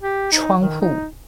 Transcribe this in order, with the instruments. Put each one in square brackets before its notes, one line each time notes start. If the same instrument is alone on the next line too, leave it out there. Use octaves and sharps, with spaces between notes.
[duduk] G4
D#4
D#3
D#4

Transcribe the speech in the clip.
窗户、